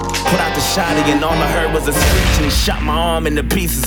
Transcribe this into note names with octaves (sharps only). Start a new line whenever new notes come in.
G3 B3 C4
G2 A#2 D3
E3 G3
D3 F3 C5